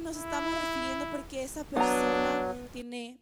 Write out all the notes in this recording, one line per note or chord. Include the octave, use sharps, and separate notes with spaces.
E4
F#3 B3 D4 A#5